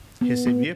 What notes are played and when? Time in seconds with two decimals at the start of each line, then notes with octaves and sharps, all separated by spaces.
0.21 B3
0.47 B3